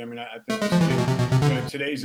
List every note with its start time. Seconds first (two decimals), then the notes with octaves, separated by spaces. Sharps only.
0.50 A3
0.62 G#3
0.72 F3
0.81 E3
0.90 C3
0.98 B2
1.08 C3
1.19 B2
1.31 C3
1.42 D3